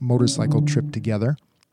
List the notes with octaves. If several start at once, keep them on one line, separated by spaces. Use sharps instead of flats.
C#4
C3
E3
D3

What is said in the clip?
motorcycle trip together